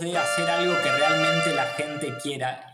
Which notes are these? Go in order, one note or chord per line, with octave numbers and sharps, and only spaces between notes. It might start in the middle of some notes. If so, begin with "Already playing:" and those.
D5 F5